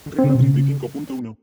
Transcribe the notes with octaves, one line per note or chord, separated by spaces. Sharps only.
C4
C#3
C4
B2
C#3